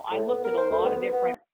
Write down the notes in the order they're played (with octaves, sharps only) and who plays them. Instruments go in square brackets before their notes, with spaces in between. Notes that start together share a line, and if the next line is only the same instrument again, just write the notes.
[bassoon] A2
B3
A#4
C5
D2
B3
B3
B3